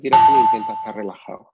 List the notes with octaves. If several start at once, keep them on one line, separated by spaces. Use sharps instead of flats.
A5